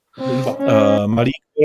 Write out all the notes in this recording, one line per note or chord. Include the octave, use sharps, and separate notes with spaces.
C4
C#4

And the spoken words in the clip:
Uh, Malík